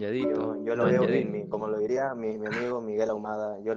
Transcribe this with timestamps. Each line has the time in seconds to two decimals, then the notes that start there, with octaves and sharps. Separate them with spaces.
0.20 D4 F#4 D5
0.81 D3 F3 G3 F#4 B4